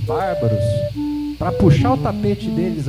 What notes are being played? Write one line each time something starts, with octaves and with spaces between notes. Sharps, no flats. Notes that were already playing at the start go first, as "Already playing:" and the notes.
A#4
D5
D4
B4
C#4
D3
G#3
A3